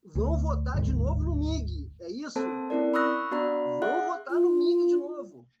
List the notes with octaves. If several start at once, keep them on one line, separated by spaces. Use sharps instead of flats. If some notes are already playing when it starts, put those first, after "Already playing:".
D2
G1 D2 G#2
A#3 C4 A4 C5 A5
C4 C#4 E4 A#4 D5
B5 C#6 D#6 E6 F#6 A#6
B3 D4 F#4 D5 A#5 B5
G#4 E5 F#5 F#6
F4